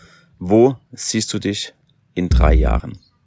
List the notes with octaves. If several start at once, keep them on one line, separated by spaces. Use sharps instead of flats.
A#1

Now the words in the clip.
Wo siehst du dich in drei Jahren?